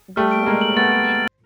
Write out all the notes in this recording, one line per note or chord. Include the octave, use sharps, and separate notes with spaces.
G3 A3 F6
D7
G#3 A#3 F6
F#7
A3 B3 A6
D7
A6